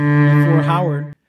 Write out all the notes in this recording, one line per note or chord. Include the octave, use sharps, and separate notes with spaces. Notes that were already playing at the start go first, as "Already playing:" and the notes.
Already playing: D3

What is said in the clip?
before Howard,